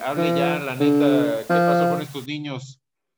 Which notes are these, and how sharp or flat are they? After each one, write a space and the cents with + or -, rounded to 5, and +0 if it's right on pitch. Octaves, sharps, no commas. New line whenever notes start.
F3 -45
D3 -25
F3 -15